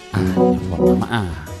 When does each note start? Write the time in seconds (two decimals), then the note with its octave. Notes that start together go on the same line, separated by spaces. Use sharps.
0.17 F#2
0.37 F#3 B3
0.58 F#2
0.78 F#3 B3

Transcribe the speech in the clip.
Ah, nelfon mama ah.